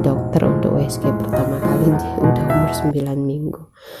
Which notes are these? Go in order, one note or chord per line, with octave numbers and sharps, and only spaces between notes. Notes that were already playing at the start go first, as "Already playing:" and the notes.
Already playing: B1 A2 F3 G#3
B1
A2 F3 G#3
B1
A2 F3 G#3
B1 D#5
A2 F3 G#3
E2
B2 G#3
E2 E5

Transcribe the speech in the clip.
dokter untuk USG pertama kali dia udah umur 9 minggu.